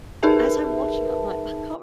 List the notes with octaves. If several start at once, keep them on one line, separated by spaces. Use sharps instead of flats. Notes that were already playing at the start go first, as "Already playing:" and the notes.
D#4 G#4 A#4 B4 E5 A5